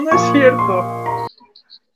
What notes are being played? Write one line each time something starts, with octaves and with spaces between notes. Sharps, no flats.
A#2 F3 C#6
C6
A#5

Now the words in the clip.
no es cierto.